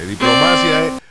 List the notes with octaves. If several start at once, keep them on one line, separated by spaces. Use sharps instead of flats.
C4 D5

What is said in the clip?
Y diplomacia es,